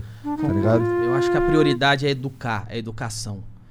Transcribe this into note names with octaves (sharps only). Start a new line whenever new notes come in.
D4
D#4
E4
F4
E4
F4